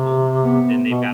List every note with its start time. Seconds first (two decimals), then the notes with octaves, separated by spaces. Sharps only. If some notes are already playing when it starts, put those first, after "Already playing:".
Already playing: C3
0.44 B3
0.91 B2